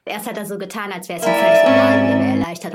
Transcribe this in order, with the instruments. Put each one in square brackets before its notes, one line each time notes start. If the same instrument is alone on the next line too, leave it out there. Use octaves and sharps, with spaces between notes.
[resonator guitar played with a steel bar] A#3 E4 [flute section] D5 G#5 A#5 [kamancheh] E5
[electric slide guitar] G#2 C4 [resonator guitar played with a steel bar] C#4